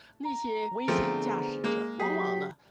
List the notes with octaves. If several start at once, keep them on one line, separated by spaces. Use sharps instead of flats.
A#5
D3 F3 A3 B3 C4 G#4 C5
G#3 A#3
F#3 G4 G#4 G5 B6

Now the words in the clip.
那些危险驾驶者，往往呢，